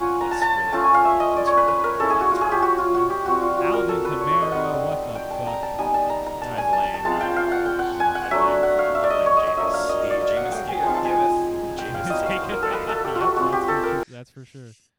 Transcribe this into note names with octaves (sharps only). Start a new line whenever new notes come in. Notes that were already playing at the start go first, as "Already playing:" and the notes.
Already playing: C#4 F4 F#5 G#5
A#5
A5
A5
A3 C#4 F4 A5
G#5
F5
E5
D#5
D5
C#5
B4
B4
A#4
G#3 C#4 E4 A4
G#4
F#4
F4
G#4
G4
F#4
F4
F#4
G4
G3 C4 F4 F#4
F4
F#4
A#4
A4
B4
C#5
C#5
D#5
G3 C4 D#4 F#5
G5
A5
A#5
A5
G3 B3 D#4 G#5
A5
A#5
A#5
A5
G#5
A5
A5
A5
G#3 C4 F4 A5
G5
F5
F#5
G5
F#5
G#5
F#5
F#3 A3 D4 E5
F#5
F5
E5
D5
D#5
C#5
D#5
D#5
F#3 A#3 D4 E5
F5
D#5
D#5
D5
D#5
F#5
G5
G#5
F3 G#3 C4 D#4 A5
A5
G#5
G5
F5
F#3 B3 E4 D#5
F5
C5
A#4
A4
B4
A4
G4
F4
F#4
G#3 C4 F4 F#4
G4
A4
A#4